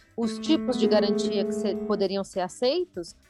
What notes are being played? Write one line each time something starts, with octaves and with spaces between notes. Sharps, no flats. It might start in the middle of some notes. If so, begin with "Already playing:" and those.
A3
A3
B3
G#3
A3
G#3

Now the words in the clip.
os tipos de garantia que se, poderiam ser aceitos